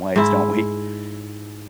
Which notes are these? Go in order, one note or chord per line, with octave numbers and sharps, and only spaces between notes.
G#2 E4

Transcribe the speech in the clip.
ways, don't we?